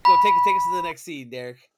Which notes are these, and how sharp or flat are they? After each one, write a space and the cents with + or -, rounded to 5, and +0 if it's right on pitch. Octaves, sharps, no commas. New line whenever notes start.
B5 -10